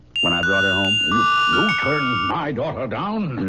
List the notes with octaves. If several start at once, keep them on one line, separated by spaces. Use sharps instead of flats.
F7
F#6
F7
D6
F6
C#7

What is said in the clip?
when I brought her home? You you turned my daughter down?